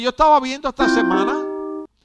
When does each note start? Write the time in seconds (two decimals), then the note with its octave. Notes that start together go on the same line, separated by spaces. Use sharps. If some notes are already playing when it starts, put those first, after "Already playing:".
0.80 C4 E4 F4 G5 G6
1.12 D#4 G4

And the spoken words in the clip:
yo estaba viendo esta semana?